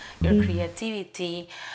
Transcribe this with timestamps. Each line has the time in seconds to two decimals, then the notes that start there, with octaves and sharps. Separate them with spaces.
0.21 E2
0.30 G#3
0.39 F#2